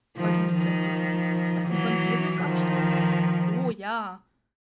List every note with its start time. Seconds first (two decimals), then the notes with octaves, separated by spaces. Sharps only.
0.17 D#3 F3
0.54 D#3 F3
1.68 E3 F#3
2.44 D#3 F3